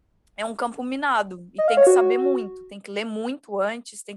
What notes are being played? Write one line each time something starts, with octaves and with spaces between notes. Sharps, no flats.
D#5
F5
C#5
F#4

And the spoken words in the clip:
é um campo minado e tem que saber muito, tem que ler muito antes, tem